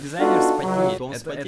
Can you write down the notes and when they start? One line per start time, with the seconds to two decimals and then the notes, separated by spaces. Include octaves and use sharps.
0.19 B3 D4 D#4 F4 F#4 A4
0.62 C#2 F#3